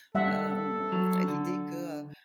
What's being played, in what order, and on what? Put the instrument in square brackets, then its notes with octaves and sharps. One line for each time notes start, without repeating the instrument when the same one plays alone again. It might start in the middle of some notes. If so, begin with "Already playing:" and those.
[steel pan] G3 E5 F#5 [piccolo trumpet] A4
[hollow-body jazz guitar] F#3
D3